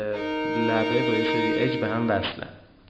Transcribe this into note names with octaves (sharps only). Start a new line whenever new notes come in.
D#4 A#4